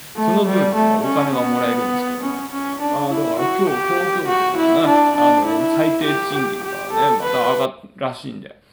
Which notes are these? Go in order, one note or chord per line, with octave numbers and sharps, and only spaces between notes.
A3
G3
A3
C#4
B3
C#4
C#4
D4
E4
F#4
G4
F#4
E4
D4
D4
E4
G4
G4
G4
A4
B4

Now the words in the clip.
その分ね、まあ、お金はもらえるんですけどね、あだから今日東京都がね、あの最低賃金がね、また上がるらしいんで、